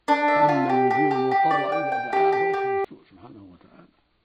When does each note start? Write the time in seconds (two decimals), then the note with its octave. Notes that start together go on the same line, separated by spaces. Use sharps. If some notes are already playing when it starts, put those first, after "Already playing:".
0.08 D4
0.28 E5
0.49 F4
0.69 G4
0.91 G4
1.11 G4
1.31 G4
1.51 D5
1.72 G5
1.92 G5
2.13 G4
2.32 G4
2.54 G4